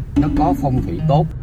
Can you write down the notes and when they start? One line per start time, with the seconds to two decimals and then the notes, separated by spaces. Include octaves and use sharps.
0.16 D4
0.36 D4
0.57 G#3
0.77 E3
0.98 D#3